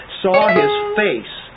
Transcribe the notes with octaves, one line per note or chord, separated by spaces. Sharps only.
C#5
D#5
E5
G#4